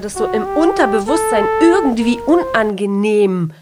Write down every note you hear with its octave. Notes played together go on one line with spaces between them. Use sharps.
F#4
G4
A4
A#4
C5